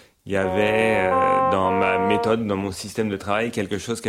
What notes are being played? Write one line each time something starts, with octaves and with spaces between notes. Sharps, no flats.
F#3
C4
A#3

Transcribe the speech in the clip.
il y avait euh, dans ma méthode, dans mon système de travail, quelque chose qui